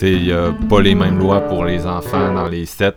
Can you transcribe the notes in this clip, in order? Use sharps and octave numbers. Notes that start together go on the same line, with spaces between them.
B3
A3
A3
A3
G#3
E3
D3
C#3
D3
B2
C#3
B2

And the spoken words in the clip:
tu sais, il y a pas les mêmes lois pour les enfants dans les sets.